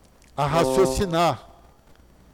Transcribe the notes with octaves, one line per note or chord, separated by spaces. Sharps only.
C3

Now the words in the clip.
a raciocinar